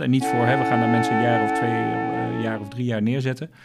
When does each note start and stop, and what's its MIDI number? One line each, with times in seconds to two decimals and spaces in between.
0.21 2.85 61
0.21 2.67 64
0.21 2.55 69
0.21 2.24 78